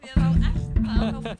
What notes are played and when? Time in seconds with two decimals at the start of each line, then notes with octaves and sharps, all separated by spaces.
0.16 E3
0.36 D1
0.55 D3
0.76 A3
0.96 D#3